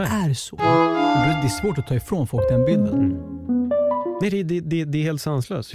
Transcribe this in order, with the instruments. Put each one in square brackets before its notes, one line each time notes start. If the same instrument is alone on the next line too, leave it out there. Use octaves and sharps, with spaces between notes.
[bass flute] E3 [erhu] G#4
[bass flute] D4 [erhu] F5
[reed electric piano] C5
G#3
C#4
E2
B3
D5
B5
F4